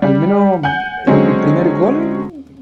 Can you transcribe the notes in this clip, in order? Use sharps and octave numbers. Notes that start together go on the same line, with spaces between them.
G3
F#5 G#5 G6
D3 F#3 G#3 C4 C#4